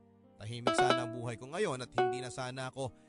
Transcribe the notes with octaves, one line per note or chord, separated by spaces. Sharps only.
E4
F#4
E4
F#4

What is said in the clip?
Tahimik sana ang buhay ko ngayon at hindi na sana ako